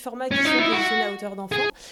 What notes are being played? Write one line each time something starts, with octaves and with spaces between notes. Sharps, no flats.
C#4
D#4
E4
F#4
G#4